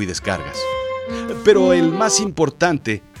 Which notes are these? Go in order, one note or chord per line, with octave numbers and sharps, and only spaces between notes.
F4 C#5
C5
A#3
C4
G4 B4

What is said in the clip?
y descargas. Pero el más importante